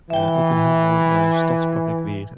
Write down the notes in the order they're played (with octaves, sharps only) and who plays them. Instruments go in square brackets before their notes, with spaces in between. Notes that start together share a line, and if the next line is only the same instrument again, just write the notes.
[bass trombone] E3 [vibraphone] E5 G5